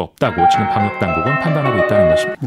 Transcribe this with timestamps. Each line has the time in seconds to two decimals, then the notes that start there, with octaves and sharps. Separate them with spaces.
0.25 A#3
0.38 G5
0.54 F#3
0.80 C5
1.08 E5
1.26 C4
1.47 D5
1.65 F#4
1.78 D#5
1.95 G#3
2.10 F#4